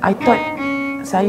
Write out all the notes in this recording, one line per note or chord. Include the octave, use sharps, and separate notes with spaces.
D#4
C#4